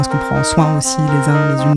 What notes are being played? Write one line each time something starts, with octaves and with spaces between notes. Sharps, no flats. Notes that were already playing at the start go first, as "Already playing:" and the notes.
Already playing: C4
A#4
D#4
C4
C4
A#4
D#4
C4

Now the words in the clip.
est-ce qu'on prend soin aussi les uns les unes